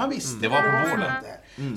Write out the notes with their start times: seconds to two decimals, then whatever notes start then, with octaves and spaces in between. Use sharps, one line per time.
0.53 G4
0.85 C#4
0.96 C4
1.07 C4